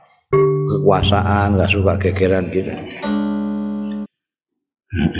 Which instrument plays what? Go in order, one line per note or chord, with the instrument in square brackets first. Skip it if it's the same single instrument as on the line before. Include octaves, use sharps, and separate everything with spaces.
[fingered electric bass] D3 [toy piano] G4
[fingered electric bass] F#2 A#2 G#3
[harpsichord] C#2 D4